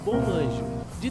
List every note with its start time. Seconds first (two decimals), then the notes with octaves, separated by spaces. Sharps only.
0.12 C2 A#2 A#3 A#4